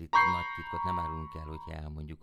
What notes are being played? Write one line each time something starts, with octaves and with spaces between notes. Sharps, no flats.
A#5 B5 C#6 G6 C7